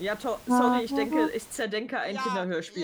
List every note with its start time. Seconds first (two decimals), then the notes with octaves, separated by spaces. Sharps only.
0.47 B3
0.89 C#4
1.09 D#4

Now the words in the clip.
Ja, sorry, ich denke, ich zerdenke ein ja, Kinderhörspiel.